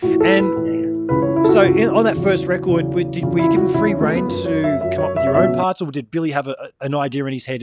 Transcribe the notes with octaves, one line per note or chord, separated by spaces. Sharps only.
A2 E3 F#4
A4
B4
A2 E3
C#2 C#3 E3 B4
C#5
E4
A4
F#4
C#2 C#3 E3 F#4
E2 C#3 F#3
E2 C#3 F#3
E2 C#3 F#3
E4
F#4
E2 C#3 F#3 E4
C#4
A3
B3
F#2 F#3 B4
C#5
E5
F#2 F#3 E5
C#5
E5
C#5
C#2 B2 F#3 E5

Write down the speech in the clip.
and Yeah, yeah. so in, on that first record, were, did, were you given free reign to come up with your own parts, or did Billy have a, an idea in his head?